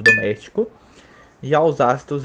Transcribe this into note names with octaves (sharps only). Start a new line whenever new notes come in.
A6 D#7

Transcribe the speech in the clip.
doméstico. Já os ácidos